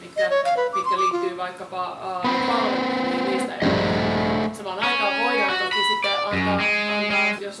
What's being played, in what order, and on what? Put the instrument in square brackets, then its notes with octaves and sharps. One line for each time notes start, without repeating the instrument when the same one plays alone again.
[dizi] D#5
C#5
F5
B4
D6
C6
D6
F4
[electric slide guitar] B3 C4 [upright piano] B5
[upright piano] A#1 G2 [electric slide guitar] A3 C5 D#5
[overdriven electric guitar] C#4
F#4
B5
D5
F#2
G#3
G#3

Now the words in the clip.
mitkä, mitkä liittyy vaikkapa äh, palveluihin, niin niistä ei puhuta. Samaan aikaan voidaan toki sitten antaa, antaa jos